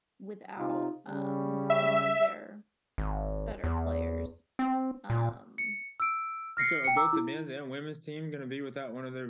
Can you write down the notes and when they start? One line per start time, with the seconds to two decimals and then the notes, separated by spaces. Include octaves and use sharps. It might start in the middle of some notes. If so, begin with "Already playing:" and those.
0.59 C3 D#4 F4
1.07 C#3 G3 C#4
1.70 E5
2.98 G#1
3.64 E2
4.59 C4
5.10 A#2
5.58 C#7
6.00 E6 D7
6.57 F6 A#6 C7 C#7
6.84 G5 C#7
6.96 A#5 D6 E6
7.13 E4